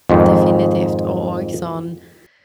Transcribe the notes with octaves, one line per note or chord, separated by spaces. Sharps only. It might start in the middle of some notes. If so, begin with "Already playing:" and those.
F2 G#2 D#3